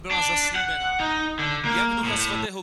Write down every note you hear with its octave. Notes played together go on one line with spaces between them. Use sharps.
D4
F#5
D#4
D3
A#3
A2